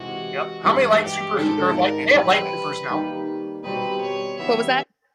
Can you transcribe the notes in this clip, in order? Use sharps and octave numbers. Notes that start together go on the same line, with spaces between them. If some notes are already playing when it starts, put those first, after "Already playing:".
Already playing: C3 E3 G#3 F#4
G2 E3 G#3 F#4
G4
G#2 D#3 G#3 A4
A#4
E3 G3 C4 E4 B4
D#3 G3 A#3
B2 G3 C4 D#4 B4
C#5
E3 G3 B3 E5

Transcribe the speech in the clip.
Yep. How many light supers or light they have light supers now? What was that?